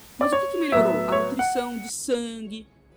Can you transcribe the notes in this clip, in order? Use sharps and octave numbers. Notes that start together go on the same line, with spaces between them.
D5
C#5
A2 F#3 B3 E5
C#5
F#5